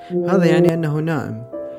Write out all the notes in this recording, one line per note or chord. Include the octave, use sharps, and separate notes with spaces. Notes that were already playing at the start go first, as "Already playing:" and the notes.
F3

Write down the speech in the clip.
هذا يعني أنه نائم.